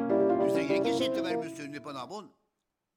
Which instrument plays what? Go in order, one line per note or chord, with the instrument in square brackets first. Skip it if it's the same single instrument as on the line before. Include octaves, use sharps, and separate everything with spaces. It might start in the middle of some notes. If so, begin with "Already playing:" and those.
Already playing: [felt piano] A#3 C#4
[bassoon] G3 [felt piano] E4
[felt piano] G4
F4
[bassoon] G3 [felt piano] E4
[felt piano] C#4
[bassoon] G3 [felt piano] E4
[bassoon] A#3 [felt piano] E4
[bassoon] C4 [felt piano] E4
[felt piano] E4
[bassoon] A#3